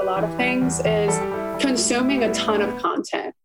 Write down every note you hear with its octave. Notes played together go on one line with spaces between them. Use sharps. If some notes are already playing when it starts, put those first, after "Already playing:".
Already playing: G4 B4
E3
G3
E2
E2
G3 A4
G4
G3 E4 A4
G3
A2
A2 E4
G4
B3 E4
G3
A2 D4
B3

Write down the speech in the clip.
a lot of things is consuming a ton of content.